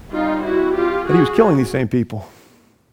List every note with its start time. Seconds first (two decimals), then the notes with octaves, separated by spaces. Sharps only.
0.12 G3 C4 D#4 F4
0.44 E4 F#4
0.76 F4 G4
1.07 F#4 G#4